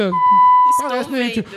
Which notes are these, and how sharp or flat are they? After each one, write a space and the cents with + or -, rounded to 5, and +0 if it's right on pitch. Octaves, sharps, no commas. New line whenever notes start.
B5 +15